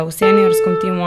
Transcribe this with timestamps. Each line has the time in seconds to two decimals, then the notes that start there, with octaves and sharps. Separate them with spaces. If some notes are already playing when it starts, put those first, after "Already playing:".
0.22 A4